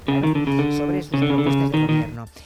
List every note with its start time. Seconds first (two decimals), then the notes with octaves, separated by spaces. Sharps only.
0.08 C#3
0.23 D#3
0.35 D3
0.47 C#3
0.59 D3
1.14 C#3
1.22 D3
1.30 C#3
1.38 D3
1.47 C#3
1.74 D#3
1.89 D#3